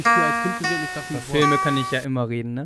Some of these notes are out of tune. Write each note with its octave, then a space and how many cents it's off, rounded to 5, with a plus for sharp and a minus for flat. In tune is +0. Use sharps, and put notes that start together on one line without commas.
A#3 +0
F#4 -15
G4 -45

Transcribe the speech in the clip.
ich früher als Kind gesehen und ich dachte Über mir, boah, Filme kann ich ja immer reden, ne?